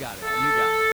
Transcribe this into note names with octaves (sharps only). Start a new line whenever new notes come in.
A4